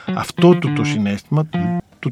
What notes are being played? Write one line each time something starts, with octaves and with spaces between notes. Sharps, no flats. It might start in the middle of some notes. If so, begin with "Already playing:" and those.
F#3
F3
F3
D3
F3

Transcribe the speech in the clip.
αυτό του το συνέστημα του